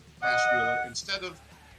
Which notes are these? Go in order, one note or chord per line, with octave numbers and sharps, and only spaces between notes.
D#5 F#5